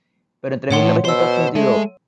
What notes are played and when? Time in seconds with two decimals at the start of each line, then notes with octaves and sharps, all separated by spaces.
0.71 A2 C#5 F#5 C6
1.05 B2 C5 C6 E6
1.56 G#3 A3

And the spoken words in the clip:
pero entre 1982